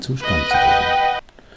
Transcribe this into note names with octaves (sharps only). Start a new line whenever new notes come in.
B4 D#5
F#5 G5